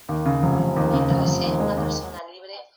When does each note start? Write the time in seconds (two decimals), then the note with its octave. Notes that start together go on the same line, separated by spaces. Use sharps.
0.09 D#2
0.25 C#3
0.43 F1
0.59 F1
0.76 D#2
0.93 C#3
1.10 F1
1.27 F1
1.43 D#2
1.60 G#3
1.77 D#2